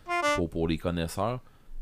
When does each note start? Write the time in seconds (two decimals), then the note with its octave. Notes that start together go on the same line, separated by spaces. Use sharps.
0.08 F4
0.22 D4